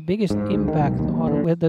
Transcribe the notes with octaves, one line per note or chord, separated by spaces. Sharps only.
G#2
D2
D#3
B1
D#2
D3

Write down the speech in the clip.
biggest impact on whether